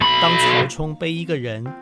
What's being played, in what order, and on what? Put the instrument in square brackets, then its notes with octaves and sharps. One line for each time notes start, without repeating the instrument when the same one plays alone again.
[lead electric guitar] B1 B5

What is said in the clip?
当曹冲背一个人，